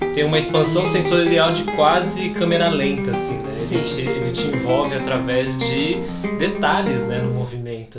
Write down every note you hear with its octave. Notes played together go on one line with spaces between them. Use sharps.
E2 G4
E2
E3 F4
E3
F4
E3 E4
G3
G#4
E2
G4
E3
G3 G4
G3
F4
G#2
G3 G#4
E2
G#3
G#3
G#3
G3
G3
G3
G3
E2 G4
C#3
C#3
E2
C#3 A#3
F3
C#3 A#3
F3
G#2 A#3
E3 C4
G#2 E4
G3 C#4
E2 C4
C3
C3
C3
F2 A#3
F2
F2
F2
G3 G#3
G3
G3
G3
G2 A#3
G2
G#3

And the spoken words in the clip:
Tem uma expansão uhum. sensorial de quase câmera lenta, assim, né? Ele te, ele te envolve através de detalhes, né, no movimento,